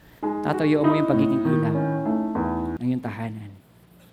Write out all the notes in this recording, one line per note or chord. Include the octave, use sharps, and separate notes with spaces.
G#3 D#4
F#4
D#4 E4
A2
D#3
C#4
A3 D#4
E2 B3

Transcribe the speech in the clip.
tatayo mo yung pagiging ilaw ng iyong tahanan.